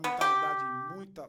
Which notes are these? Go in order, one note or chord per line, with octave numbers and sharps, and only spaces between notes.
B3
G4